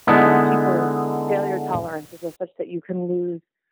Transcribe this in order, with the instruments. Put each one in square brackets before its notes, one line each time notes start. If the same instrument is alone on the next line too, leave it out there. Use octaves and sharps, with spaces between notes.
[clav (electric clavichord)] D3 G#3 B3 D#4 E4